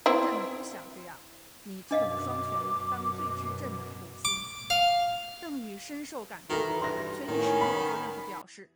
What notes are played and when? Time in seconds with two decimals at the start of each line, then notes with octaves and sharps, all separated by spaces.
0.06 B3 C4 E4
1.91 F#2 B2 D4 D#5 F5 D6
4.25 D6
4.70 F5
6.50 D#3 E3 F#4 A4 A#5
6.81 G2 C6 A#6
7.28 A2 D#3 B3 C#4 A#4
7.61 B5